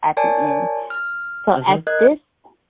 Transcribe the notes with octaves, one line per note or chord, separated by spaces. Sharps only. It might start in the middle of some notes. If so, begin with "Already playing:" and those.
A#4 C#5 D5 G#5 A5
F6
A#4 D#5 F#6 G#6